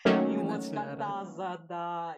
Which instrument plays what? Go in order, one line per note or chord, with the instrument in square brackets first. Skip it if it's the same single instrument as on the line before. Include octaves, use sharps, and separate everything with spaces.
[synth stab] D#3 F#3 A3 A#3 C#4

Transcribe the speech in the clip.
и вот кота да.